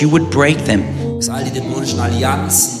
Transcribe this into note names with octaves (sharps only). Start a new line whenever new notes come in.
F#2 B3
C#3
F2 G#3
C#3
A#3
A#2
F3
D#4
F#2 A#3
C#3
F#3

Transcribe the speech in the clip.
you would break them. dass all die dämonischen Allianzen,